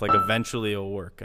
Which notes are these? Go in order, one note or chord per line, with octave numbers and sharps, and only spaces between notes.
E6